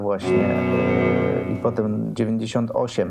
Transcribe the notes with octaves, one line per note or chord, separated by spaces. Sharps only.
F#2 B2